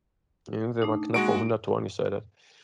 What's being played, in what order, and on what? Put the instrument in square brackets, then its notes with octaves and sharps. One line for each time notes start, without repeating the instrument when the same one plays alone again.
[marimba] A3 D4 D#4
[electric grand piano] G#3 F#4 D7 [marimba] A#3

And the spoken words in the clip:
Irgendwie mal knapp vor 100 Toren gescheitert.